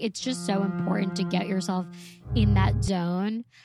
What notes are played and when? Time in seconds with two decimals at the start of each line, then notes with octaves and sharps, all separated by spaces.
0.22 F3
2.23 C2 G#2